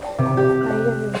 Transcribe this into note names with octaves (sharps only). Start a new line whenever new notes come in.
C3
G4
F#6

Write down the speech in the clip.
Aí já viu.